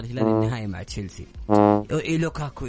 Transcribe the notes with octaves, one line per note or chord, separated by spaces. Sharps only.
A2
G#2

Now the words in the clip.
الهلال للنهائي مع تشيلسي. لوكاكو